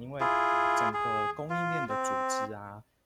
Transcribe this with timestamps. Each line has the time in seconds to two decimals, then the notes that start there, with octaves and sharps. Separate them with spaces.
0.20 E4 F4 G#4
0.94 G#4
1.50 F4
1.89 C4